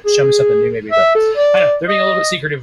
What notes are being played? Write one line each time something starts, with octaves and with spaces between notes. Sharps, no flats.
G#4
E5
A4
D5
D#5